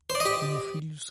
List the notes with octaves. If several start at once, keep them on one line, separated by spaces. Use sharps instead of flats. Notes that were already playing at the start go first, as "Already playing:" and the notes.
C5
D5
D#5
G4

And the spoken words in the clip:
como filhos